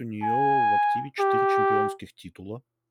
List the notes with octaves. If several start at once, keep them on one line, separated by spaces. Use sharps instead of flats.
G#5
G4